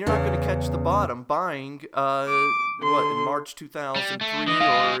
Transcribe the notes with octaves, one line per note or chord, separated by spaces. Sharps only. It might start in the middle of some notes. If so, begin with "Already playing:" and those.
E2 C#3
D6
D3 C6
G3
A3
E3 E4 D#5 E5
G#3 F4 F5